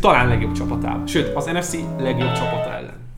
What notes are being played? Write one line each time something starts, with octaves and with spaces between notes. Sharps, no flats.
F2 D4 A5
G#4 B4 C#5
E3 G#3 C#4 D#4
A4 D#5 E5 F#5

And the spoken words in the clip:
talán legjobb csapatával. Sőt, az NFC legjobb csapata ellen.